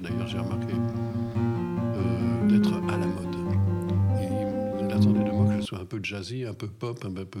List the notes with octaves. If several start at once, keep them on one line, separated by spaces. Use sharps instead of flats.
A#2
A#2
A#2
A#2
A#2
A#2
A#2
F3
A#2
A#2
A#2
G#3
F3
F3
C#4
F3
G2
F3
G2
C4
C4
C4
G3
G#2
C4
G#2